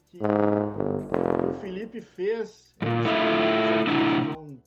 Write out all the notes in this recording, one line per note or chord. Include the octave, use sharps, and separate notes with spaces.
G#2
G1
F1
F#2 A#2
A3 E4 F4 E5
A2 C3 D4 E4